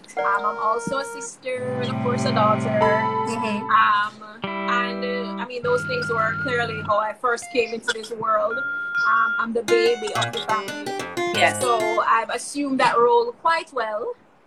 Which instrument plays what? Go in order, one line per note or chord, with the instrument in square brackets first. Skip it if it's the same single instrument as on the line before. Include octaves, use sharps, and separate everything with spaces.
[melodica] A#4 [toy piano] D5 F#5
[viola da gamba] A2 C3 G3
[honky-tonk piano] A4 B5
[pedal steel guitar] G3 E4
[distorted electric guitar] G2 D#3 [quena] F6
[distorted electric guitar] F5
[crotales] F6
F6
D6
[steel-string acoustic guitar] F4
F#5
A#2
E2
G3
D4
G4
F2
F4
G#2
F#4
F4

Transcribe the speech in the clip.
um, I'm also a sister and of course a daughter. Mm-hmm. Um, and uh, I mean, those things were clearly how I first came into this world. Um, I'm the baby of the family. Yes. So I've assumed that role quite well